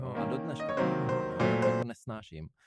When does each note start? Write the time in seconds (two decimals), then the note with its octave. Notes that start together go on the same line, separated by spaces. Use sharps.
0.15 D#3 A#3 C#4
0.60 D#5
0.69 C#5
0.77 C3 D#3 F#3 A#3 C5
1.09 C5
1.40 A#2 F#3 A3 C5
1.62 C5